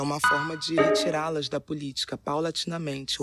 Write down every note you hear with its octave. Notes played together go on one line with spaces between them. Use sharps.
B5 D#6 F#6
D4 G#4 D#5